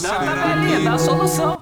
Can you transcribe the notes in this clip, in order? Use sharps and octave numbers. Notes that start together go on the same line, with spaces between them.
C#3 G#4
D#3
D#3 F#4
E3